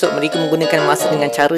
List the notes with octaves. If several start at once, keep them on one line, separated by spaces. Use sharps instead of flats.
E4 F4 A4 C5 D#5
C4 D5 F#5 G#5
B3 D4 G#4 D5 A5 A#5
E4 F#4 G#4 B4 D5 F5
G#2 B2 D#3 F3 F#3 D#4
A#2